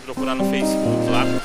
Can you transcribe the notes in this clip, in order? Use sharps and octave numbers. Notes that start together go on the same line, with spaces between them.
C4
G3
D#4
A#2
C4